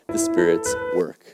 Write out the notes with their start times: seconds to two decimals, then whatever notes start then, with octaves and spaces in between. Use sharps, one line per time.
0.09 E4
0.37 A4
0.66 B4